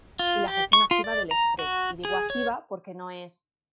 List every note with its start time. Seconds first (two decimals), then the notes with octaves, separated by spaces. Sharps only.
0.19 F4
0.48 G4
0.73 C#6
0.91 F4
1.04 D5
1.31 A#5
1.59 F#4
2.05 G#4
2.30 C#5